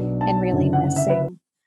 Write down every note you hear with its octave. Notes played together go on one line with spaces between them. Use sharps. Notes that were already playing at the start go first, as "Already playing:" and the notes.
Already playing: B1 B2 F#3 B3 D4
A5
F#1 F#2 D3
F#5
E5
B4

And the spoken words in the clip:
and really missing